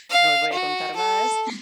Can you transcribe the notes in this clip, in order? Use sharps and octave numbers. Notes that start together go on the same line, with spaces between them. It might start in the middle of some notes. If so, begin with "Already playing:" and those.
F5
F#4
A4